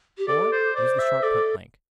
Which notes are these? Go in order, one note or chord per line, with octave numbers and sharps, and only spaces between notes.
G4
A4 D5
C5
C5 D5
E5
A4 D5